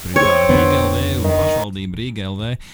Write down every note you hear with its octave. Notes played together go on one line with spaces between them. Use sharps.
C4 C#5
F2 D3 B3
D#3